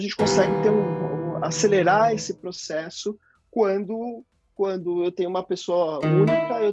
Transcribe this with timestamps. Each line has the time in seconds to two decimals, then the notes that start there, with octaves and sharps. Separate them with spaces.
0.19 D#2 B2 E3 G3
6.03 D#3
6.27 E4